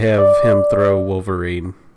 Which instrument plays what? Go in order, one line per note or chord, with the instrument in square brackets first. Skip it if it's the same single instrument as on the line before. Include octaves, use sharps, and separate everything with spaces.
[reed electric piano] D5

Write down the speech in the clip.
have him throw Wolverine,